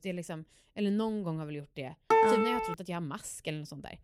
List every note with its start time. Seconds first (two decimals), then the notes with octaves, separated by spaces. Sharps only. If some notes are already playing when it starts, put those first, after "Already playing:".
2.10 A4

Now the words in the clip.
Det är liksom, eller någon gång har jag väl gjort det. Ja. Typ när jag har trott att jag har mask eller något sånt där.